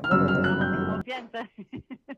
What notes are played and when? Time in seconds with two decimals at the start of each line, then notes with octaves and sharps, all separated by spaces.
0.04 F6
0.11 G1 F#2 C#3 E6
0.28 F6
0.44 F#6
0.61 G6